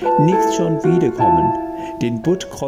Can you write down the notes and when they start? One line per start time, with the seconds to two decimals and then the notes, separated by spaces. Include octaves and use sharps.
0.01 F4 B4 A5
0.32 E4 A4
0.84 F4 F#4
1.18 E4 F4 A5
2.24 C#5